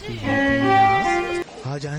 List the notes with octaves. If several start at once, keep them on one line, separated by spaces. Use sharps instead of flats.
C#4
G4
F4